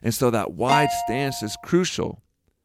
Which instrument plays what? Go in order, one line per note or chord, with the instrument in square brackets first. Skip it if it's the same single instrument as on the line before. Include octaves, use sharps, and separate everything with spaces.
[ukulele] F5 A#5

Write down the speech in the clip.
And so that wide stance is crucial.